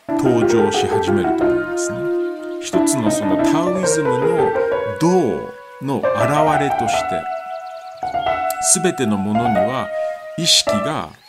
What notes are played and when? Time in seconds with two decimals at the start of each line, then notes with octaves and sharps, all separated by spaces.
0.09 D4 E4
0.25 D#4 F4
0.41 F4 G4
0.50 A#4
0.59 G4 A4
0.74 F#4 G#4
0.91 G4 A4
1.07 F4 G4
1.24 E4 F#4
1.41 D#4 F4
2.73 D4 E4
3.06 D#4
3.22 D4
3.31 D#4
3.39 D4 E4
3.67 D5
3.75 C#5
3.83 A#4 C5
4.05 A4 B4
4.22 G#4 A#4
4.38 G4 A4
4.55 A#4 C5
4.71 B4 C#5
6.03 C5 D5
6.20 D5 E5
6.37 D#5 F5
6.47 G5
6.53 E5 F#5
6.70 G5
6.78 F#5
6.86 F5
6.93 E5 F#5
8.03 F#5
8.14 F5
8.26 E5 F#5
9.35 F5
9.45 F#5
9.55 D#5 F5
10.67 D5 E5